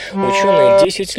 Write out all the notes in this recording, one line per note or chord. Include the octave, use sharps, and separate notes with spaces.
G3